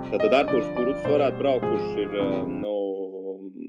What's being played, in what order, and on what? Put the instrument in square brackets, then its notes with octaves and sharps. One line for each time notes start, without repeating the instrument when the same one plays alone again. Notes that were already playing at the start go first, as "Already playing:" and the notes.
Already playing: [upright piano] F2 C3 G3
D#5
G1 G2 F3 D5
D5
B1 B2 G3 C5
G#1 G#2 F3 G#3 G#4
G1 F2 C3 F3 G#3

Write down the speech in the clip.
Tātad Artūrs Kuruts varētu braukt, kurš ir, nu,